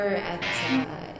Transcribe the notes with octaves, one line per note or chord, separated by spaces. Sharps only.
F#2 G3
A#2
C4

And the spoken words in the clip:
at uh,